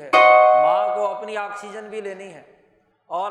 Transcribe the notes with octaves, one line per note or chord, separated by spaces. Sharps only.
C5 D#5 F#5 C#6